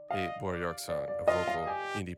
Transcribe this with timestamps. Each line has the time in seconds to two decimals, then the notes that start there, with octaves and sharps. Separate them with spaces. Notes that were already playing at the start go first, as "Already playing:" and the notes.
0.10 D#5 F5
0.49 D5
0.89 D5
1.08 D5
1.28 F4 D#5
1.47 F5
1.67 G4 G#5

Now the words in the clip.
a Bora York song, a vocal indie